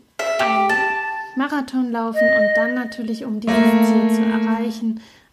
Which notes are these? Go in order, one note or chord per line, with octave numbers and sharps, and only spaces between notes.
E5
G4
A5
D#5
A3 A#3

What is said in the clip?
einen Marathon laufen? Und dann natürlich, um dieses Ziel zu erreichen,